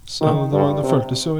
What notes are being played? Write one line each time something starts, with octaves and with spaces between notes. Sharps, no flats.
D#3
G2
C3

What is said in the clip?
Så Ja. det, var, det føltes jo